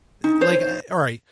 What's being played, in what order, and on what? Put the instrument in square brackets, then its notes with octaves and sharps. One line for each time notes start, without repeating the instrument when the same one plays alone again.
[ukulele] D#4
C5 C#5